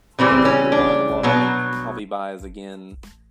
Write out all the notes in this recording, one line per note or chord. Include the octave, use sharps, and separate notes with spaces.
C#3 E3 G3 C4
C#4
D4
B2 F#3 B3